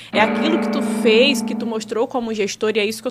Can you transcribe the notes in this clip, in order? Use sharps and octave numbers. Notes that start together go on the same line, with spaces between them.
G#3 A#3 B3 D4 G#4 A#4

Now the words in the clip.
É aquilo que tu fez, que tu mostrou como gestora e é isso que eu